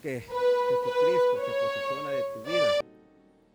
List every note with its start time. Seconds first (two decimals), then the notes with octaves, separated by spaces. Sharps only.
0.30 B4
0.84 B4
1.39 C#5
2.49 D5